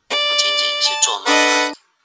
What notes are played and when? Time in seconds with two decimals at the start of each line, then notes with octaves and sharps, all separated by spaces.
0.10 D5
0.86 A5
1.26 D4 A4 B4 D#5 F#5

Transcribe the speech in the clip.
不仅仅是做梦而已。